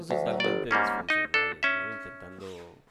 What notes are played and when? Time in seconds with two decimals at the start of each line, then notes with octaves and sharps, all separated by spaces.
0.11 D2
0.40 G1 D5
0.71 G#2 G3 A#3 C#4
1.09 D#4 D#5
1.34 D4 A4
1.63 C#4 E5